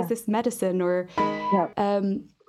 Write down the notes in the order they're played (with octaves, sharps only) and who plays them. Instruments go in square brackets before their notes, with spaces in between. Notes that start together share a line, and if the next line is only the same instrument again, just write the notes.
[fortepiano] D#3 G#3 [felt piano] B5